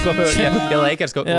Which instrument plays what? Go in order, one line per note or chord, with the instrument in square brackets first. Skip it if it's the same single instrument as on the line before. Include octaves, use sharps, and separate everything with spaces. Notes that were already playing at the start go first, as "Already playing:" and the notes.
Already playing: [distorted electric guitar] D#4
[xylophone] D#5
D#5
F5
F5
F#5
F6
D#6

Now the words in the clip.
Ja Lakers kaut ko, Jā.